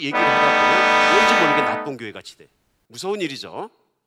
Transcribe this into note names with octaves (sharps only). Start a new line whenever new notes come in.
G3 A3 B3 D#4